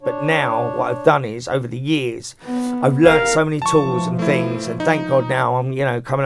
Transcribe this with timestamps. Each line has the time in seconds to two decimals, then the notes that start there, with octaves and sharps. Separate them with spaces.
0.01 D4 C#5
2.44 B3
3.05 A#4 F5
3.62 E3 F3 A5 C#6
4.19 A3 E4
4.80 D#4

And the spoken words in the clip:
But now what I've done is over the years, I've learnt so many tools and things, and thank God now I'm you know coming